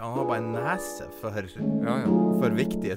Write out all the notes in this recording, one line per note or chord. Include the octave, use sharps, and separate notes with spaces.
D4 F4 G#4 B4
G#4 D5
D#3 G#3 A3 C#4
F#3 A3 D#4 F4 G#4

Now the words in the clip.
Han har bare en nese for, Ja, ja. for viktige